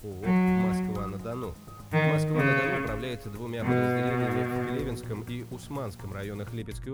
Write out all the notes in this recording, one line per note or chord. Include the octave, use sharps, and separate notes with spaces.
F#3
D#3
C#3
B2